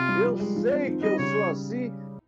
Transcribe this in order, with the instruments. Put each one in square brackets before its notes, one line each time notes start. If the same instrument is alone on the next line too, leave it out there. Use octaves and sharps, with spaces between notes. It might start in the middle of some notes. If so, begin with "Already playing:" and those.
Already playing: [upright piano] C3 [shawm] F4
[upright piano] G3
F3
G#3
F3
C4
D#3
[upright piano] G3 [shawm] D#5
[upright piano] C#3 [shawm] C#5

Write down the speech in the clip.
Eu sei que eu sou assim